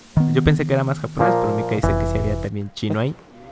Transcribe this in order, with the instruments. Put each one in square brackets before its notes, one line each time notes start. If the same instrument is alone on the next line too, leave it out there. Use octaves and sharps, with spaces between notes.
[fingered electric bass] D#3 B3
[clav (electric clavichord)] A#2 F3 A#3
[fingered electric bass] F1 [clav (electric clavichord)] E3